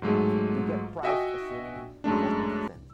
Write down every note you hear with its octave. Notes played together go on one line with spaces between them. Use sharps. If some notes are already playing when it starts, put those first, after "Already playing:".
G#2 F#3 G#3 A3
F#4 D#5 E5 G5 G#5 D#6
F#2 G#3 A3 D4